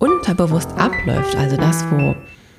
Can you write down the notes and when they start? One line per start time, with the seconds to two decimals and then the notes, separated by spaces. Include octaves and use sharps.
0.07 D6
0.51 F1
0.77 F#3
0.93 B6
1.17 G4
1.59 E3
1.99 E7